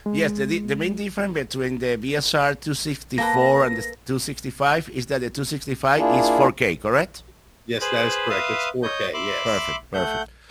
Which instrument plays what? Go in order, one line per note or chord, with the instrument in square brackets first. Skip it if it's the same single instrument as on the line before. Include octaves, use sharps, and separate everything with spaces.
[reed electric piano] G#3
[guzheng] A#3 A4 B4 [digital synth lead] A#6
[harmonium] A#3 D4 E4 F4 G#4
[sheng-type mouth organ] G#4 B4 C5 B5
B4 E5 F5 C6 D#6
C#5 D#5 G6
E5 B5 C6 D6
A3 F#5 G6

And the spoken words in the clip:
Yes, the, the main difference between the BSR 264 and the 265 is that the 265 is 4K, correct? Yes, that is correct. It's 4K, yes. Perfect, perfect.